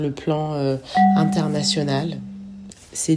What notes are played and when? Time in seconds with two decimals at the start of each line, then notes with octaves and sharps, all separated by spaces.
0.95 G3 F#5